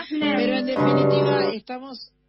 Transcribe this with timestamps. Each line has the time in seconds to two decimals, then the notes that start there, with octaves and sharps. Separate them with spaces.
0.22 G#3 D4 D5
0.76 G2 C#3 F#3 G#3 D4 D#5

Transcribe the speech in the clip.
Pero en definitiva estamos